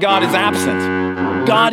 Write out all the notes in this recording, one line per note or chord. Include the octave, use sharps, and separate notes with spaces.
A2
B2
A2
F#2
F#2
G2
F#2
C3
D#3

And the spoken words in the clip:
God is absent. God